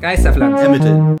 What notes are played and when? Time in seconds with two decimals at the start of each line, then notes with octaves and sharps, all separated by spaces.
0.17 A#1
0.41 C#4
0.80 D#3